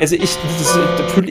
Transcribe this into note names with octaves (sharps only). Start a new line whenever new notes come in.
F#4 C5
F3 B4 D5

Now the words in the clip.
Also ich, das, da fühle